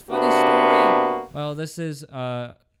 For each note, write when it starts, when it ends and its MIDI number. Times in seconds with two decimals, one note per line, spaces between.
0.11 1.22 48
0.11 1.22 58
0.11 1.22 59
0.11 1.22 62
0.11 1.22 66